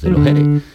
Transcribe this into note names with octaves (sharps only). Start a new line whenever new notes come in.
F#3
F3
D3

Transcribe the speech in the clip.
de los ERE.